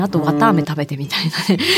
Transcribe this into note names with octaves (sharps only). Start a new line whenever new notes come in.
D3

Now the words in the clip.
あと綿あめ食べてみたいなね。